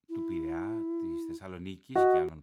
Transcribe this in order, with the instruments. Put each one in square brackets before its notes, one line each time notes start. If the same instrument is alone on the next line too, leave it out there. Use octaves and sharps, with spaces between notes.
[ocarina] E4
[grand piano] F#4 [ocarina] D#5